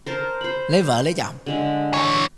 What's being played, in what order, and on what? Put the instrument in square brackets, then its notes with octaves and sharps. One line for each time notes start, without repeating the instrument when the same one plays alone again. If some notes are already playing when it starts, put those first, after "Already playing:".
[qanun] A#4 C5 A5
C5 B5
D3 G#3 E5
[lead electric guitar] E3 C#5